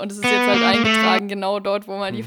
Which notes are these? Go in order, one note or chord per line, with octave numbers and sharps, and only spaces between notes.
B3
A#3
A#3
A3